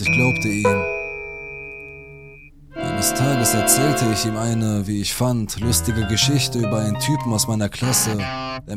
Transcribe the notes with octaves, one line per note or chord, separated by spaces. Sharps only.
G2 E3 D7 D#7
G#4 A#4 B4 E5
B2 D3 A3 E4 F#4 C5 F5
E2
G6
F5
C3
D#5
A#5
C6
B1 G#3
C3